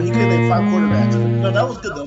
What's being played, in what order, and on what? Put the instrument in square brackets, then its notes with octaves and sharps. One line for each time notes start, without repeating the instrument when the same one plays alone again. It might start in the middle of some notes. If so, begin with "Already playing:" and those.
Already playing: [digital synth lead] A#2
[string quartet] A#3
G#3
[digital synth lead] G#2
A#2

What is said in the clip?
He couldn't name five quarterbacks. But no, that was good though.